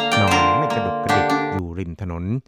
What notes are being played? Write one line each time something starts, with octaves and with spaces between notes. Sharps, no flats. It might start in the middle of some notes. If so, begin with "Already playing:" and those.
Already playing: D3 A#3 F5 A#5
D5 G5
D3 F4 A#4 C5
A#3
D3 D4 G4
D4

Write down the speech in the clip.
นอนไม่กระดุกกระดิกอยู่ริมถนน